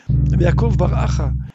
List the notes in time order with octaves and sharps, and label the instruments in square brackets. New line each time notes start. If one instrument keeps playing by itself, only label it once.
[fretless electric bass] C2 B2 D3 G3